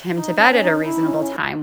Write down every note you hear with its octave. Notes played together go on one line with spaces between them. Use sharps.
D#4
C#4
D#4
E4
C#4